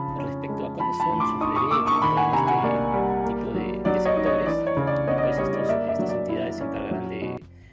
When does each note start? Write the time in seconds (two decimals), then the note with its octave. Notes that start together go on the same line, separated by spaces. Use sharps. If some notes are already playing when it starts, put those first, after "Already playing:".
Already playing: C#3 F3 A5 B5
0.18 C#4
0.49 G#3
0.80 F3 A5 B5
1.00 A5 B5
1.10 A2
1.20 C6 D6
1.40 D#4 C#6 D#6
1.56 C#6 D#6
1.71 A#3 D6 E6
1.86 C#6 D#6
2.02 D#3 B5 C#6
2.17 F#5 G#5
2.33 C3 G#5 A#5
2.47 F#5 G#5
2.63 A#3 D5
2.94 G3
3.24 A#3
3.55 F#3
3.85 F#3 D5
4.05 C#5 D#5
4.16 D#4
4.26 C#5 D#5
4.46 E3 D5
4.67 C#5
4.77 C#3
4.87 D5
5.07 B3 C#5 D#5
5.18 D#5
5.23 D5
5.38 G3 C#5
5.53 D5
5.69 A#3 D5 E5
5.88 D5 E5
5.99 F#3
6.09 D5
6.29 E4
6.61 C#4
6.91 F#3
7.22 B2